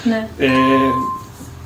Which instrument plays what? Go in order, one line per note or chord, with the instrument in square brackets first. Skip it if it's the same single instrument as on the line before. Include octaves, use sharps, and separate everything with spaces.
[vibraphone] C6